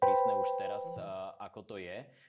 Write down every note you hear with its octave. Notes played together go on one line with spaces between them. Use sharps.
B4 C5 G5 B5